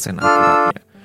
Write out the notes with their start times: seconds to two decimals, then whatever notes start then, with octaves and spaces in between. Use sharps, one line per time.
0.21 D4 F4 A4 F6
0.42 E6